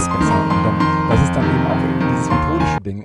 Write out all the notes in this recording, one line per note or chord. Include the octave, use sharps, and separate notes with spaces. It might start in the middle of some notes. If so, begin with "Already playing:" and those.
Already playing: F2 D#6
C6
D#3
A#5
F2 C6
D#3 C6
F2
C3 D#3
F2
C3 D#3
D#2 C6
D#3 G#5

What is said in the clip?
das besser. Mhm. Und dann, das ist dann eben auch irgendwie dieses methodische Ding.